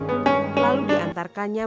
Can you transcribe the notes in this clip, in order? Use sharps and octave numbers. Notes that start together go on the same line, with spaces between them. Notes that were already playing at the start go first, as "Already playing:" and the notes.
Already playing: G2 D#3 G#3 C#4
B3
C#4
C#4
D4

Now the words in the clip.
Lalu diantarkannya